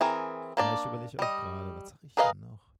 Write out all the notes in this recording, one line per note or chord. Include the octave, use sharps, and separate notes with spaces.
E3 C4 G#4 A#4
A#3 D4 D5
G3 D#5
G#4 A#4 B4 D#5 F5